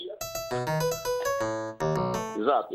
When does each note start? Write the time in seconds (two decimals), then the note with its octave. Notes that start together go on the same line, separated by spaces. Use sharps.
0.21 E5
0.35 E5
0.51 B2
0.67 D#3
0.81 B4
0.92 E5
1.05 B4
1.25 C#5
1.41 A2
1.81 D#2
1.96 B1
2.14 A3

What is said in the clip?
Exato.